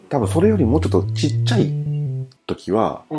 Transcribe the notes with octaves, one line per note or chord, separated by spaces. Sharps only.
G2
G2
F2
G2
A2
A#2
D3
D3
C3